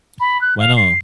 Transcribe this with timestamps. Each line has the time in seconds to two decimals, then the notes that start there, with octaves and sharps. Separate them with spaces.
0.20 B5
0.41 F#6
0.59 F5
0.76 C7